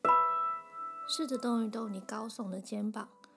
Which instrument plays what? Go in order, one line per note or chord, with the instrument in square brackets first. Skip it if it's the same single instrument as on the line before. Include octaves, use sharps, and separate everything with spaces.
[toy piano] B4 B5 [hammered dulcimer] E5